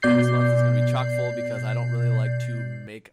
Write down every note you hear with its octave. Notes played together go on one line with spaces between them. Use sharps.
B2 D5 G6 C7